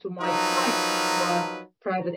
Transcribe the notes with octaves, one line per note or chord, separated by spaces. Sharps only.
F3 F#3 D#4 A#4 B4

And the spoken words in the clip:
to my clients who are private